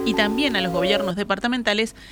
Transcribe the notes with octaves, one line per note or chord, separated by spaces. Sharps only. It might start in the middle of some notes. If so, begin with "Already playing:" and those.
Already playing: C#4 F#4 A4
A5
F5
C#5
D5